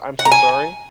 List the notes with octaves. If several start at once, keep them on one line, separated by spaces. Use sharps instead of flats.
F#5
A#5
G#5